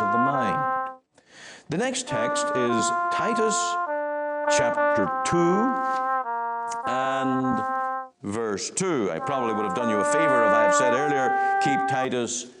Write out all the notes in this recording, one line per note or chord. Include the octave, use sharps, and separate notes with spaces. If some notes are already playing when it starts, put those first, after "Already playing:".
Already playing: F4
C4
D4
F4
D4
D4
D4
C4
A#3
C4
C4
C4
D4
G4